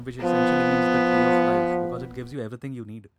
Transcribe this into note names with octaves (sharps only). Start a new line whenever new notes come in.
F3 B3